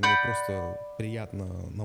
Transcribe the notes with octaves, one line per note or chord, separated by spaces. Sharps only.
D5 F#5 B5 G6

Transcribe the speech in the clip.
мне просто приятно на